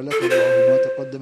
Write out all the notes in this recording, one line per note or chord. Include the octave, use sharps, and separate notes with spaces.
A4
F4
C5